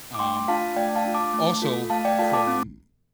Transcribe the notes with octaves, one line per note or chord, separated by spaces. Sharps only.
D6
A3 G5 C6
D4 F4 F5 A5
A3 D5 G5
F5 A5
D4 F4
A5 D6
A3
F4 A4
A3 F5 A5
D5 G5
F4 A4 F5 A5
A5 D6
C4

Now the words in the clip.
Um, also, from